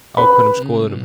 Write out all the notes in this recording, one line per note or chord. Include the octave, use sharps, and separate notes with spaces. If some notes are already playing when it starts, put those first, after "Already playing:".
B4 B5